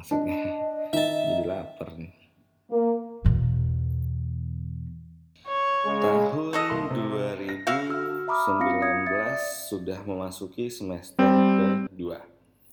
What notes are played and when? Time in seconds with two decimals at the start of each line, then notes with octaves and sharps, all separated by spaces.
0.11 D4 D#5
0.93 D#3 E5 A5
2.71 A#3
3.25 E2 B2
5.47 C#5
5.86 C#3 G#3
6.53 F#4 A4 D#5
6.70 C2 A#3 C6
6.90 C3
7.49 A#6
7.67 F#4 E5 F5
7.89 F#4 E6 F6
8.28 E5 A#5 B5 D6 D#6 F6
8.60 C4 F4 F5 A#6 C#7
8.82 D#6 G#6 C#7
9.07 E5 A6
9.27 D5
11.19 G3 C4